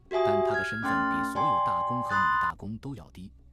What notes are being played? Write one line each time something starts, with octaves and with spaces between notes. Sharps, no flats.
F#4 G4 E5 G#5 D#6
F6 G#6
A3 C#4 G5 C6 F6 A6
D5 G5 G#5 C6
B5 C6 D#6 F#6 A6